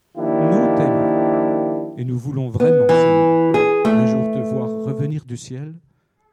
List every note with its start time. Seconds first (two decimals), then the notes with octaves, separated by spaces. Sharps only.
0.18 D#3 F3 A#3 D4 E4 G4
2.60 B3
2.89 E3
3.54 G#4
3.85 A3